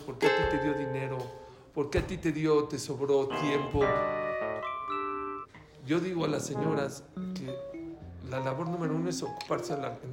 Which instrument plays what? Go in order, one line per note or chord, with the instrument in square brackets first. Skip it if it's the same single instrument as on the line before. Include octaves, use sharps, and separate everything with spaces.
[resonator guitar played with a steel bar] G#4 A4 C5
[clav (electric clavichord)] D#2 B2 [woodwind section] E5 G#5 C6 [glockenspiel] E7 F#7
[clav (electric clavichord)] D3 G3 D4 [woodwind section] F#4 D5 D#5 [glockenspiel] D6 B6
[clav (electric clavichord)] A2
[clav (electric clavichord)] E5 [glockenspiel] C6 D6 D7
[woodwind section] D4 G4 [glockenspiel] D6 E6 E7
[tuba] D#1
[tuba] A1 [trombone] G#3
[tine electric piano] F#3
C#5
E4
F2
A#5
F5
C4
G#5
F4
F5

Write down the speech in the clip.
¿Por qué a ti te dio dinero? ¿Por qué a ti te dio, te sobró tiempo? Yo digo a las señoras que la labor número uno es ocuparse en